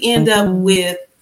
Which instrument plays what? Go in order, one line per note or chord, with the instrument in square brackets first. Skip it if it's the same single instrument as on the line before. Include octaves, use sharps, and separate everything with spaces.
[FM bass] D#3
G#3
F#3